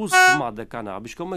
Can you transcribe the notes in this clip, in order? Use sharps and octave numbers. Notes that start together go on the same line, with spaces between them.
F#4